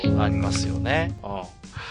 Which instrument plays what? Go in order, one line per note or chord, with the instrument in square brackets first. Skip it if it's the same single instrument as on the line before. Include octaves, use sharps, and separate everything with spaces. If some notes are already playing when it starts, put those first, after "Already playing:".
[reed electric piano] E2 G#2 C#4